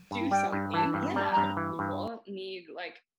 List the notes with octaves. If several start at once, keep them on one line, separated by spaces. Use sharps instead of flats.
G2
G3 G5
G2
E3 A5
G2
G3 A#5
A5
A#5
G2
E3
G2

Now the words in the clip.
do something. Yeah. And other people need like